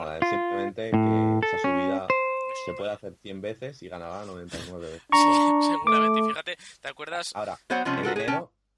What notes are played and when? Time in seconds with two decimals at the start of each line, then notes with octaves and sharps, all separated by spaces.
0.22 F4
0.94 A2
1.43 A4
1.64 C#4
2.10 C5
5.12 D4 A#5 C#6
5.87 A3 D6
7.70 F#3 B3 C5 C#5 F#5
7.85 C3 F3 G#3 C#4
8.03 F4 F#4 A4 A#4
8.16 G#4 C#5
8.28 C#4 G5 A5